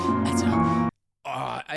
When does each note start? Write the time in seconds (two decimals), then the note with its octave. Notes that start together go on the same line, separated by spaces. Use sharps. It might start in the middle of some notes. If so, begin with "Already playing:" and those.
Already playing: F#2 F3 C6
0.08 A#2
0.23 A#3
0.37 A#2
0.52 E3 C#6
0.67 A#3